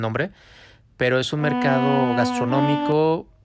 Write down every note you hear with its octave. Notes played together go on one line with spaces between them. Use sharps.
B3
D4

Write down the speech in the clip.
nombre, pero es un mercado gastronómico